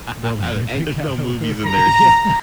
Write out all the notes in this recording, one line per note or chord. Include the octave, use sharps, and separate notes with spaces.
A#5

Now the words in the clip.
building. And- There's no movies in there.